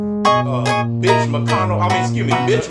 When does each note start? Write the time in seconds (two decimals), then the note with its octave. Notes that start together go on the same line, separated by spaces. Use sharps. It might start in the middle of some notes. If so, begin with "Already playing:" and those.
Already playing: G#3
0.25 B2 G#4 D#5 G#5 C#6
0.66 A#2 G#4 D#5 G#5 C#6
1.07 E4 A#4 D#5 A#5
1.48 G#2 E4 A#4 D#5 A#5
1.89 A#2 F#4 B4 E5 A#5
2.30 B2 F#4 B4 E5 A#5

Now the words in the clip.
bitch McConnell. I mean, excuse me, bitch